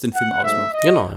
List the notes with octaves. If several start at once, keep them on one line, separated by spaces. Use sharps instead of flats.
F#5
G#2 F#3 A3 E5
D#5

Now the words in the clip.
den Film ausmacht. Genau, ja.